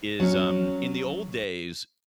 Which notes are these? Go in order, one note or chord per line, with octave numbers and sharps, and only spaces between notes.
F#3 C#4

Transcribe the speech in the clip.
Is um, in the old days